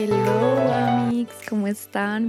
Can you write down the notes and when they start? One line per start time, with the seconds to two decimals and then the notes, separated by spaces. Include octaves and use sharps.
0.11 B2 A4
0.27 B4
0.42 C#5
0.57 E5
0.67 C#3
0.72 B2 G5
0.87 F#5